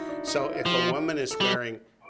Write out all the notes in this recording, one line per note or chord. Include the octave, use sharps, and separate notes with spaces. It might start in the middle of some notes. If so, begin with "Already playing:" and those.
Already playing: D#4 E4 F#4
D4
D#4
E4
F4
F3 G4
A4
G3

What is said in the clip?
So, if a woman is wearing